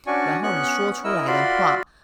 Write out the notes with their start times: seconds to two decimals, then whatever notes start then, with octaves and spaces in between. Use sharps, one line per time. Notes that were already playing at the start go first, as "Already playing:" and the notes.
0.07 C#4 D4 F#4 D5 G#5 C#6
0.43 B3 C#4 C#6 F#6
1.04 E4 A#4 D#5 E6
1.27 F4 F#4 D5 B5 C6